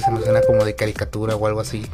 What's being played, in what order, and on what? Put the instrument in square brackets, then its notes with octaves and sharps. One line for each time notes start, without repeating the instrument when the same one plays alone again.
[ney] G5
F4
A4
C5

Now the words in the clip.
se me suena como de caricatura o algo así.